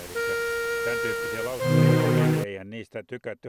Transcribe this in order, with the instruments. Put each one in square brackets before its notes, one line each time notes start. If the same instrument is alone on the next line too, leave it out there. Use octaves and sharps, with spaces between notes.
[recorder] A#4
[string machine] B2 D#3 [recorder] C5